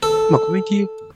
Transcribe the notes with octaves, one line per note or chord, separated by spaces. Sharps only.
A4